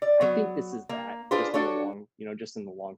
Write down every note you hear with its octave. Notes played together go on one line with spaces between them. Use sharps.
D5
F#3 B3
A#3
D4 F4 G#4 B4 C5
D4 F#4 A4 C#5